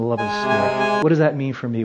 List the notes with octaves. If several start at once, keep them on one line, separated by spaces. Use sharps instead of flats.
G#3 G#5
C3
G#5
G#3
G#5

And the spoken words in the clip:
the love of the Spirit. What does that mean for me?